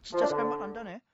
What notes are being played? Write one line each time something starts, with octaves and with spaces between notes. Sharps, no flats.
F3
D4
D3